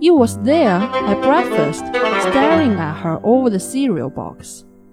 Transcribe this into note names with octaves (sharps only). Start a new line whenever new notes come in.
B3
D4
C4
C4
C4
C4
B3
A3
B3
A3
G3
F#3
G3
A3
F#3